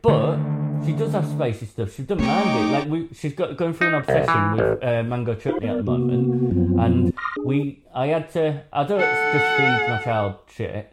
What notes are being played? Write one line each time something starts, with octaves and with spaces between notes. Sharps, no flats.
D3 D#3 A3
A3 C#4 D#4 C#5 G5 D6
D#4
C2
E3
A1
D#4 F4 G4 C5 F5 B5
B3 A#4 D5
C3 A#3 B3 F#4
F#2 F3 F#3 B3 C4 F4
C6 D6 D#6 F6 A#6
D4 G#4
A4 F#5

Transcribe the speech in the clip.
But she does have spicy stuff. She doesn't mind it. Like we, she's got going through an obsession with uh, mango chutney at the moment, and we, I had to. I don't just feed my child shit.